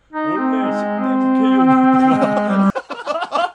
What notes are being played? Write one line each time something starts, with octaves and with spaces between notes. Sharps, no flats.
D#4
C4
G#3
C4
G#3
G3